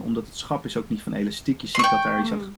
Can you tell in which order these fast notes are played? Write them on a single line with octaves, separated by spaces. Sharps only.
C6 C#6 G5